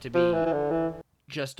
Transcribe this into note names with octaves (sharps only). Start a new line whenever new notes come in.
F3
E3
E3
D3
E3